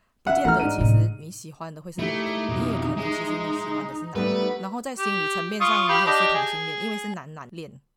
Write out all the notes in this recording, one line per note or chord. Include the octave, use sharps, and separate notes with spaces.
E5 F#5
E3 A3 D#4 F#5 A#5 F6
G#2 D4 D#7
A2 C3
A3 D#4 E4 G4
F2 B2
G#3
G3 A3 B3 B4
G4
F4 C#6 D#6
G4 F5 B5
D4 G4 D#5
G#4